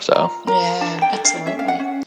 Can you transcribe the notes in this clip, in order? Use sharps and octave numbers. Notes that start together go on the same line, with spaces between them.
F4 A#5
A#4 A#5
D4 A5
G5
A4
F5
C#4 E5
F5
F#5
C#4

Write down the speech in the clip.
So yeah, absolutely.